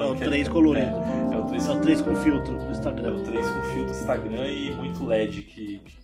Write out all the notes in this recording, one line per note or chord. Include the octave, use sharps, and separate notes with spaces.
D#2 C4
D3 G3 A#3
F2 A3
A#3
D#3 G3 C4
D4
F2 C4
D4
D#3 G3 D4
D4
D#4
C2 A#4
C3 G3
A2
G3
C2 A#4
C3 G3
A2
G3
F2 A4
C3 D#3